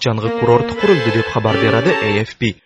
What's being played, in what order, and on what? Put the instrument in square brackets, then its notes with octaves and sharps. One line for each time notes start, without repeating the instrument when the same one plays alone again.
[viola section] A#3
A4 B4 C5 G#5 A5 B5
C#4 G4 A4 D5
G4 A4 C#5 A5 A#5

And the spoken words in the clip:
chang'i kurorti qurildi deb xabar beradi afp